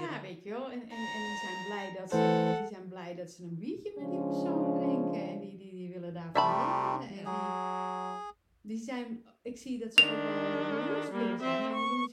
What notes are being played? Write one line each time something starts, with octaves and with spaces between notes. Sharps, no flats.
A#5
E3 A3 A4 C5 F#5
C#3 F3 G#3 C#4 D4
C3 G3 A3 E5 A5 B5
F#3 G#4
D#3 D4 F7
G3 A#3
C4 E5
C#6